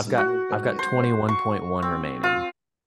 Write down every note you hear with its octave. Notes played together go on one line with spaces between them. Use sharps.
F#4
C5
C#6
C4
F4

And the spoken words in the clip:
I've got I've got twenty one point one remaining.